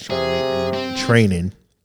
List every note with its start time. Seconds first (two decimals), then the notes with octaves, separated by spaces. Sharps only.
0.10 C3 G#4
0.73 C4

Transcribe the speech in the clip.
trying to make me do a training